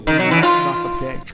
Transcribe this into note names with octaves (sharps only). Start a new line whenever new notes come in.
D#3
F#3
E3
F4